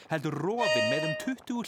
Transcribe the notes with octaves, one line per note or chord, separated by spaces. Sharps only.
D#5 A#5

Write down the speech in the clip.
heldur rofin með um 20